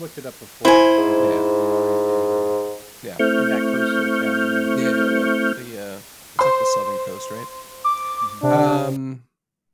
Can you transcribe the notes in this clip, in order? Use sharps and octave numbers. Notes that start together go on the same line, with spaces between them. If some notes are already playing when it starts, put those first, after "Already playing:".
E4 C5 G#5
G#2
A3 C4 E4 C#6 F6 G6
C5 C6
D6
C3 D4